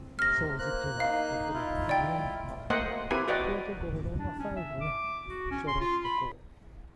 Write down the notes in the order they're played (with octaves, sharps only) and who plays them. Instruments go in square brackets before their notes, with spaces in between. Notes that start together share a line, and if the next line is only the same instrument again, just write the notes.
[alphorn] C3 [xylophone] F6 A#6
[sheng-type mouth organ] A#3 F#6 [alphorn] C5
[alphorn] D#4 [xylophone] F5
[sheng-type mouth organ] E4 F4
[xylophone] D5 G5
[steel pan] A3 A#3 C5 D#5 F#5 G5
C4 E4 G4 A#4 B4 G#5
F#4 B4 D5 D#5 G5
[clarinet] D4
C#4
E5
D6
F#4
C#4
C6
F4
B5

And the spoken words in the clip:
正直なところですね。はい。というところで、まあ、最後ね、ちょろっとこう、